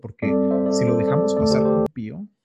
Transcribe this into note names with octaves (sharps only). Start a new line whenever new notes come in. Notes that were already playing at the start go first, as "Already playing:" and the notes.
G2 G3 C4 A4 D5
C5 E5
A4 D5
C5
A4
A4 D5
E2 D3 A3 A4 D5
G4 C5
G4 C5